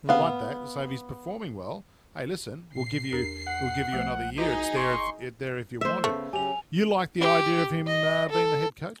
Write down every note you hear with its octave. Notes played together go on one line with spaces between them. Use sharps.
B3 F5
A#2 C7
E2 D4 G4 A#4
F#5
B1 F3 A3 C5
D#4 E4 F#4 G#4 B4 D#5
F#1 C6 C#6
F3 A3 C5 E5
C#3 A3 B3
C#3 F#3 G4 G#5 F7
G4
D#5
A4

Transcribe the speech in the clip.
I Hmm. like that. So if he's performing well, hey, listen, we'll give you we'll give you another year. It's there if it there if you want it. You like the idea of him uh, being the head coach?